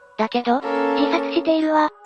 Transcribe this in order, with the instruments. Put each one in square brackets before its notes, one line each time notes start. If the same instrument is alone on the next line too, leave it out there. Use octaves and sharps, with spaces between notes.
[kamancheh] A#3 A4 [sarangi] C#4